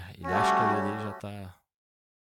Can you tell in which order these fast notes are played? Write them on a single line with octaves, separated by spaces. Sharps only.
C#4 F#4 A3 G3